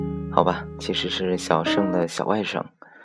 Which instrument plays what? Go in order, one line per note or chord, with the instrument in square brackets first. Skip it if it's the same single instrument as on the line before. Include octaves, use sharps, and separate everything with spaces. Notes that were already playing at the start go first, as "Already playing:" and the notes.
Already playing: [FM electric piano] D#2 D#3 F#3 C#4 [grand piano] G#4
[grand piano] D#4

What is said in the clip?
好吧，其实是小盛的小外甥，